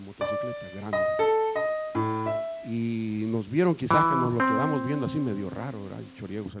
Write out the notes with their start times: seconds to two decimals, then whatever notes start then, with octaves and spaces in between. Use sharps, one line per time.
0.21 D5
0.93 D#5
1.19 A4
1.56 D#5
1.95 A2
2.26 E5
3.91 E3
4.40 C4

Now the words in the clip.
motocicleta, grande. Y nos vieron quizás que nos lo quedamos viendo así medio raro, ¿verdad? Y Choriego se